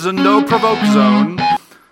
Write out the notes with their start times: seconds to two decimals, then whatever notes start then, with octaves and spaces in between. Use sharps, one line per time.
0.18 C#4
0.50 E2 F#5
0.82 G#3
1.38 E2 G#5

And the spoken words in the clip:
is a no provoke zone.